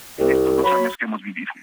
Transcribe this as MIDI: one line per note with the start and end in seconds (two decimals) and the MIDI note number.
0.19 0.63 36
0.63 0.84 54
0.63 0.84 83